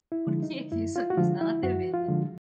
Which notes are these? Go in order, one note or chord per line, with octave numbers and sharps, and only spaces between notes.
E4
D3 F3 G#3
D#4
F#2 E4
F4
F#4
D3 F3 G#3 F4
E4
F#2 F#4
F4
D3 F3 G#3